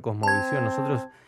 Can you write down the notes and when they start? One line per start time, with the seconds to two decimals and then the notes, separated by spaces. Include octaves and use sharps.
0.23 C4 A5 G#6